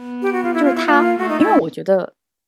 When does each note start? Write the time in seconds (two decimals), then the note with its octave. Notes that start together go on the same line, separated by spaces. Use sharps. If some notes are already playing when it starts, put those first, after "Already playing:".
Already playing: B3
0.22 G4
0.33 F#4
0.44 F4
0.54 E4
0.64 F4
0.75 E4
0.86 A#3 F4
1.18 A3 F#4
1.29 D#4
1.40 E4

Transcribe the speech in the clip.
就是他，因为我觉得